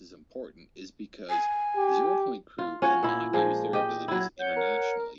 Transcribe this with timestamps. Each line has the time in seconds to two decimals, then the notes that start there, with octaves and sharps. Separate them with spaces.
1.29 G#5
1.76 G4
2.59 F4
2.82 C#4 F4 F#4 C#5
3.03 A#2 E4
3.33 A#2 F3 G#3
3.73 G4 D#5
4.08 F#3 E4
4.39 C#5 F#5 G6
4.56 A#4